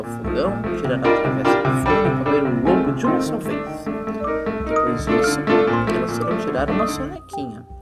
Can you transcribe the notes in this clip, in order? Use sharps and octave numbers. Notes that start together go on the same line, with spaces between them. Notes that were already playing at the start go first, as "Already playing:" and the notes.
A#2
F3 A3
A#2
F3 A3
C3
G3 D4 F4 A#4
C3
G3 D4 F4 A#4
C3
G3 D4 A4
C3
G3 D4 A4
C3
D#3 A3 C4 F4
C3
D#3 A3 C4 F4
D#3
A3
D4
D#3
A3 D4
A3
D#4 A#4
A3
D#4 A#4
D3
A3 D4 F4 A4
D3
A3 D4 F4 A4
A#2
F3 A3
A#2
F3 A3
D3
A3 D4
D3